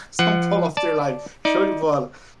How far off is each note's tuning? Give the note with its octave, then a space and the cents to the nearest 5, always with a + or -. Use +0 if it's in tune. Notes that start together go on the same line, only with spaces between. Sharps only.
F3 -25 F#5 +15
D5 +0 A5 -5
D#4 +30 D5 +20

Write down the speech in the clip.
São Paulo Afterlife, show de bola.